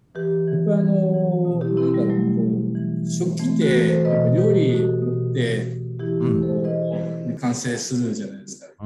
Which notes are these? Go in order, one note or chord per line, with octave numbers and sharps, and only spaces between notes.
E3 G4 B4
E3
E3
E3
B2
E4 G4
B2 C4 E4
G3
B2 F#3 A3
B2
E3
E3
E3 A3 C4
F#4 A4
E3
A4 C5
B2 B4 D#5
B2 G4 B4
B2 F#4 A4
B2
B2
B2
E3 E4 G4
E4 G4
E3
A4 C5
E3 B4 D#5
E3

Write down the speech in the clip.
やっぱりあのなんだろうこう食器ってやっぱ料理持って、あうん完成するじゃないですか。